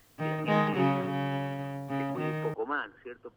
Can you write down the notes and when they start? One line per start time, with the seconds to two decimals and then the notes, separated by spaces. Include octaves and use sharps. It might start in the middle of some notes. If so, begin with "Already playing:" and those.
0.19 D#3
0.47 D#3 G#3
0.76 C#3 F#3
1.05 C#3
1.89 C#3
2.19 D#3